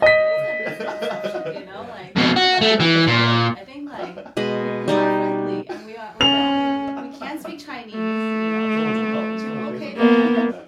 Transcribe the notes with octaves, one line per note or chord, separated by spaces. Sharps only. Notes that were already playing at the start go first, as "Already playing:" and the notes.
D#5 B6
F2 B2
F#4
A3
E3
A#2
B2 G#3 B5
G3 D#4 G4 D5
C#4 F7
A3
A#3 B3